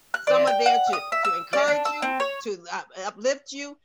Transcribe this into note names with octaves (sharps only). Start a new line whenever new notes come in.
F#6
D5
G5
F#5
D#6
E5
E6
D5
D4
E6
C4
C#5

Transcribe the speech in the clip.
Some yeah. are there to to encourage yeah. you to uh, uplift you.